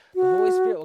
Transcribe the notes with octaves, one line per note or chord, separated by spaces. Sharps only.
F#4